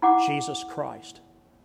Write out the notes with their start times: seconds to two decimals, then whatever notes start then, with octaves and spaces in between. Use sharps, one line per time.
0.02 E4 F#5 D6